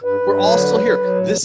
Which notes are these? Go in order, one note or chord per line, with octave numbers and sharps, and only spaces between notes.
G2 B4
G2
F#3
D3
F#3
F#3
F#3
A2